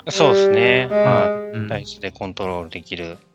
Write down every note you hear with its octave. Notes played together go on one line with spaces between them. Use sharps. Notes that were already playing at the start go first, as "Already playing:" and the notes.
G3
G#3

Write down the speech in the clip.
そうですね。はい。うんダイスでコントロールできる。